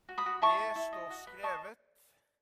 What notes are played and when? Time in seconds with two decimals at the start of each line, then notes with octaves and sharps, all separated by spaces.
0.09 F#4
0.18 B5 D#6
0.26 F#4
0.42 E4 A5 C#6
0.60 E4
0.76 E4
0.93 D#5
1.10 F#4
1.27 B4
1.43 D#5 A5 C#6